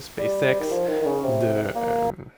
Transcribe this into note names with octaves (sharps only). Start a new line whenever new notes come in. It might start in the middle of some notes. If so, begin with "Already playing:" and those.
G3
D#3
F3
D#3
D#3
C#3
C3
A#3